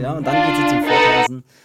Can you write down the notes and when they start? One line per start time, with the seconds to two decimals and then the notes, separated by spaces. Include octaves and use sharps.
0.25 D4 F4
0.85 D#4 A4 B4 F#5